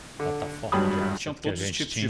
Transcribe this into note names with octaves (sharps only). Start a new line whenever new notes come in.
D3
G#1 G2 F#3 B5 D#6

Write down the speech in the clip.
plataforma de asset Tinham que a todos os gente tipos tinha.